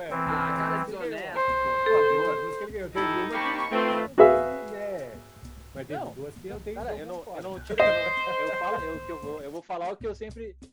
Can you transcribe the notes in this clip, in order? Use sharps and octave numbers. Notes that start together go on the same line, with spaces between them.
E3 C4
C5
A4
D#4 E4 G4 A4
A#3 C4 G4 A5 B5 C#6
A3 C4 F4 B4
F#4 G#4 B4 E5 F5
C5 D#5